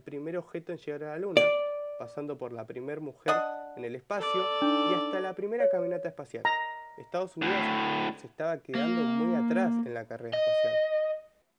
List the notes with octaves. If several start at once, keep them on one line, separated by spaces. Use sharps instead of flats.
D5
D4 D#5 F#5
A4 D5
D4 D#4
C#5
A#5
D2 A2
A#3
D#5